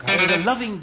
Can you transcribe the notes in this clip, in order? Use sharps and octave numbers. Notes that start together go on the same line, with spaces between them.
G3
F#3
G3